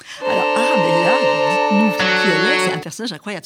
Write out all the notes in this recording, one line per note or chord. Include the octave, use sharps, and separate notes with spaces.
D4 A4 C5 A#5
F#3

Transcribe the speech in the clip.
Alors, Arabella, dites-nous qui elle est. C'est un personnage incroyable.